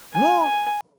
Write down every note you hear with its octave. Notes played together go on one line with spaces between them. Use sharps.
G#5
G#5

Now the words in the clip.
Но